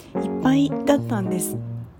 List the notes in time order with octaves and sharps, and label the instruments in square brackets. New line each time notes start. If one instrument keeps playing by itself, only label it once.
[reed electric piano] F#3 A#3 C#4 G#4
D#3
A#3 C#4
A#2
G#3 D#4 F#4
A#2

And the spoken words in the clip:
いっぱいだったんです